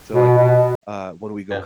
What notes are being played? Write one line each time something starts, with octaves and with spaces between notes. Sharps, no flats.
B2
B2